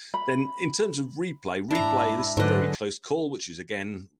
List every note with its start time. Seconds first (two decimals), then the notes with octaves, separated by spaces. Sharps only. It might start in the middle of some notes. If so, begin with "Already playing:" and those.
0.14 B5
1.71 G#2 D4 E4 A#5
2.37 G#2 D3 F#3 G#3 D4 B4 C5 D#5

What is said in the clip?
Then in terms of replay, replay this is a very close call, which is again